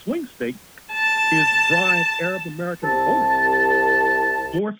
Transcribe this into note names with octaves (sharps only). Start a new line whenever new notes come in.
A5
C2 A5